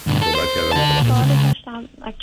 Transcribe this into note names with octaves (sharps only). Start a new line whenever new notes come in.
D2 G2
A4
C5
D3 A5
A#2
C#2